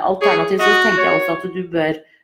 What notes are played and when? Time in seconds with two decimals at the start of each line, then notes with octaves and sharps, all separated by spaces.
0.21 G#4 C#5
0.59 F#4 D#5
0.98 C#5